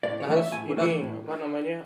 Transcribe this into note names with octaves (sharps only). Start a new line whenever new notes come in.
A2 D5
C#5
E3 A3
E5
A2 G#5
E3 A3
A2